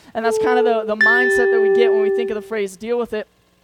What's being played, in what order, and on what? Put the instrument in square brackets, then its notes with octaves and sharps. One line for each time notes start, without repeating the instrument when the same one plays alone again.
[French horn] A4
[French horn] G4 [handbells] A6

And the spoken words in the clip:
And that's kind of the, the mindset that we get when we think of the phrase deal with it.